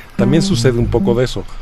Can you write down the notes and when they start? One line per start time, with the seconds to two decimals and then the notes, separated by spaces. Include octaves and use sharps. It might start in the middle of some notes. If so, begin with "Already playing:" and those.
0.19 G3
0.53 A#2
0.81 G#1
1.00 G3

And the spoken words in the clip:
también sucede un poco de eso